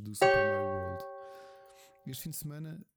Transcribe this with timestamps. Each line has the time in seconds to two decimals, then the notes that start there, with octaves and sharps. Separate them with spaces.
0.21 G4 C#5